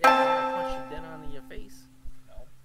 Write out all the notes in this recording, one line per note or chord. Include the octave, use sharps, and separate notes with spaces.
C4 A5